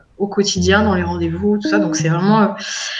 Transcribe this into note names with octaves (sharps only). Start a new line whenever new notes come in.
F2
D#4
D#3